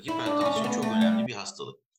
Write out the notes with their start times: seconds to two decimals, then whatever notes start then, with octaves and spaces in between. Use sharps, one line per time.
0.08 E4
0.26 D4
0.41 D4
0.45 C#4
0.56 A3
0.64 B3
0.82 A3
1.01 G3